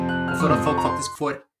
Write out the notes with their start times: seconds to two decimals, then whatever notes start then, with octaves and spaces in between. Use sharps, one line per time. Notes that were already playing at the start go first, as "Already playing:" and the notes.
Already playing: F2 C3 F3 C4
0.09 F#6
0.28 F6
0.40 C#6
0.47 F2 C3 F3 C4 D#6
0.66 C#6
0.78 A#5
0.85 C6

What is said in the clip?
og for Mm. at folk faktisk får